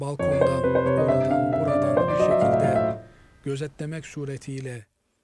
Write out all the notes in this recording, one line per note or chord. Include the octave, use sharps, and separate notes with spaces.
F2 C#5
C#5
F2 C5
C3 B4
C5
C3 C#5
D#5
G2 E5
D3 F5
G2 E5
D5
G2
C#5
A#1 C5
D5
F#3 D#5
E5
A2 F5
E5
A2 F5
E5